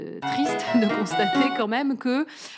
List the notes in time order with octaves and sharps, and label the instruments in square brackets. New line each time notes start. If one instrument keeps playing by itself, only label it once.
[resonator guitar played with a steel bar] C#3 [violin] F#5
[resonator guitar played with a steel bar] G#3 B3 E4
[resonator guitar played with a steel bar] A#2 [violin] E5
[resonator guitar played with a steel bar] A#3 D#4 F#4
[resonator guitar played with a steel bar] E3 [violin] F#5
[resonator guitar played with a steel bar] G#3 C#4 F#4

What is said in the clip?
triste de constater quand même que